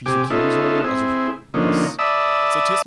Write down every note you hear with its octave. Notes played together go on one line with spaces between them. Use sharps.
C3 G4 G#5 D6
B3 C#4 D#4 F4 A4 E5
C4 E4 G#4
D3 F3 A#3 C#4 D#4
D5 E5 A5 B5 D#6 E6